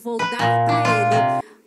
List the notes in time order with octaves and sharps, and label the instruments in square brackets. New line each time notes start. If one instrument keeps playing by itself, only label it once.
[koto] B4
A#2
D4
F4
C3